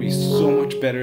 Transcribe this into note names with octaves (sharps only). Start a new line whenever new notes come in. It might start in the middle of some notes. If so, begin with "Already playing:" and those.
Already playing: C#3 F#3
G#4